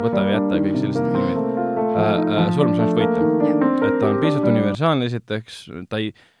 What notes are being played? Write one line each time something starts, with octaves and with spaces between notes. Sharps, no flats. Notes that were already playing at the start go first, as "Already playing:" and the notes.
Already playing: A#3
G3
D4
D#3
C3
A#3
C4
A3
F4
A3
F3
D#4
F3
D4
A3
A#3
D#3
D4
C4
A#4
G4
D4
G3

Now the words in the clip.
Võta või jäta ja kõik sellised mm -hmm. filmid äh, äh, suurem šanss võita yeah.. et ta on piisavalt universaalne, esiteks, ta ei,